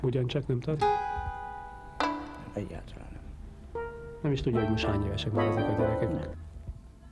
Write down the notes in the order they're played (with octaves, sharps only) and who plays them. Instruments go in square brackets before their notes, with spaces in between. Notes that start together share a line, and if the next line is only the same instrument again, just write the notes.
[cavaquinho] G#4 B4 G5
[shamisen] D4 E4
[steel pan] A#4
A3 E5 G5
E4 D5
B3 F4 A4 C#5 D#5 B5
D4 G5
C4 E4 B4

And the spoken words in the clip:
Ugyancsak nem tart? Nem, egyáltalán nem. Nem is tudja, hogy most hány évesek már ezek a gyerekek. Nem.